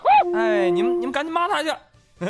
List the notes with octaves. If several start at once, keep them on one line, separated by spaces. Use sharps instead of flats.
F4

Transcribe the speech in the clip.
哎，你们你们赶紧骂他去。